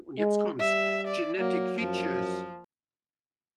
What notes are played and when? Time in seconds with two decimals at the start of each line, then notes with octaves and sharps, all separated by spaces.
0.18 G#3
0.59 G3 E5
1.07 D5
1.37 F#3 A#3
1.80 F#2 F3